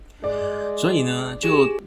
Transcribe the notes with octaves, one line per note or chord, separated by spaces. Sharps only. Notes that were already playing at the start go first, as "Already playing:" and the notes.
G#3 D5
G4 G#4 E7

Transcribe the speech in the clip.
所以呢，就。